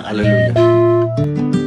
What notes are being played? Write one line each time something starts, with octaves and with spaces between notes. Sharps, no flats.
A#2 D#5
F4 E5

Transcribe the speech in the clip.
Aleluya.